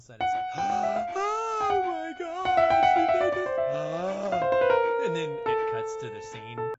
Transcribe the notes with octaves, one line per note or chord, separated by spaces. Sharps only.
F#5
G5
F#5
E5
F5
G5
F#5
F#5
E5
G5
F#5
F5
E5
D5
D5
C5
E5
F5
C5
C5
B4
A#4
A4
A4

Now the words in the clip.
sudden it's like, oh my gosh, did they just, and then it cuts to the scene